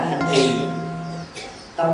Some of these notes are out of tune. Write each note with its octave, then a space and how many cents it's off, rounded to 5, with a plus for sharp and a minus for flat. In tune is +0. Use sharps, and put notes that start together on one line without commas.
E3 +0 F5 +0 C6 +0